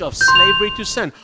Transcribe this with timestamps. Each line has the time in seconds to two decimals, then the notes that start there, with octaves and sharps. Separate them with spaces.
0.21 G6
0.28 C6
0.35 F7